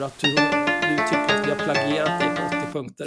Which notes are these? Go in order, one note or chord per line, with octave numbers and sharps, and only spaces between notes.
A#5
D4 A5
D4
F4
F4
A3
D4
G#3 A#5
G#3
G#3
A2 A5
A2
F3
D4
F3
D4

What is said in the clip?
att du, du tycker att vi har plagierat dig på 80 punkter.